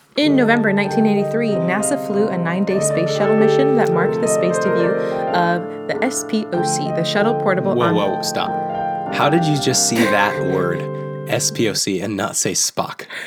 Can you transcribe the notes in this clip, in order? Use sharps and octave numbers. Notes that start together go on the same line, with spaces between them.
D3 G3 A#3 D#4
A5
A5
D3 G3 A#3 D#4 G5
D#5
C3 G3 C4 D#4 D#5
D#5
F5
C3 G3 C4 D#4 F5
D5
D3 A3 D#4 D#5
D5
A4
G4
A4
D3 A3 D#4 G4
A#4
C3 F3 A3 A4
D#5
D5
C5
C3 F3 A3 A#4
D5
G5
A2 A3 D4 F5
A2 A3 D4
D3 F3 A3 G5
D#5
D3 F3 A3 G5
A2 F3 A#3 D#4 A5
G5
G5
A2 F3 A#3 D#4 G5
F5
G5
C3 G3 A#3 D4 F5
G5
F5
F5
C3 G3 A#3 D4 F5
C5
D3 G3 C4